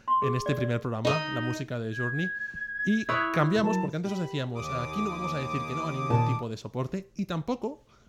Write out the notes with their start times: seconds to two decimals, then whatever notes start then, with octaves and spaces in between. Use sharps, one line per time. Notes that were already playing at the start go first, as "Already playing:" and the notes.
0.08 C6
0.22 G#4
0.46 D5
0.59 D5
1.05 D#4 D#5
1.92 G#6
3.09 E4 C#5 D#6 F#6 G6
3.63 F#3 A#4 A5
4.04 G4 B5
4.55 D#2 D6 D#6
6.10 A#2 A5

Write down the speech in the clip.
en este primer programa, la música de Journey. Y cambiamos, porque antes os decíamos, aquí no vamos a decir que no a ningún tipo de soporte y tampoco